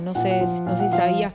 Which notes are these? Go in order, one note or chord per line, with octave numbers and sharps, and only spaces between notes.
A#2 F#5
F#5
F3
A#2 F5
F#5
F3 F5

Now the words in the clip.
no sé, no sé si sabías,